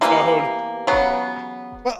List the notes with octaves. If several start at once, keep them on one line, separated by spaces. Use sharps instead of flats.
C3 E3 G3 A#3
C#3 F#3 B3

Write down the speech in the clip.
towed. Well,